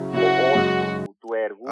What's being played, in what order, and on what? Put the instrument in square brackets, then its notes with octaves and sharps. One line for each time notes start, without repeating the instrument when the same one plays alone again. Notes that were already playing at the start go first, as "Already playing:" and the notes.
Already playing: [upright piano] C#3 F#3 C#4 E4
[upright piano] C#3 F#3 C#4 E4 [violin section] F#4
[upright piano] F#2 C#3 G#3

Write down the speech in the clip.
όλου του, του έργου.